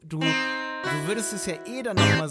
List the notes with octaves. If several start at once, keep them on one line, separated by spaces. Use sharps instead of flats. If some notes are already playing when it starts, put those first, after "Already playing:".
C4 D#4
E4 F#4
G#2 C4 D4 G4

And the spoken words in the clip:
du, du würdest es ja eh dann noch mal